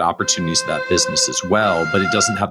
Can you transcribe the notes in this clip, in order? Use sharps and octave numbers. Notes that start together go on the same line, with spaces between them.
C5
F5